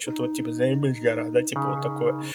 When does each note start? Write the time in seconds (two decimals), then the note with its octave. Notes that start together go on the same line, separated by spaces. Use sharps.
0.07 D#4
1.56 C#3 D#4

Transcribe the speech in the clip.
что-то вот, типа, заебись гора, да, типа вот такое.